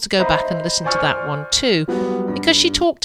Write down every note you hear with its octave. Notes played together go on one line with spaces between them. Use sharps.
C5 D#5 E5 A#5 B5
C5 D5 G#5 C#6 F6
F#3 G3 B3
G2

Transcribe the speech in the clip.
to go back and listen to that one too, because she talked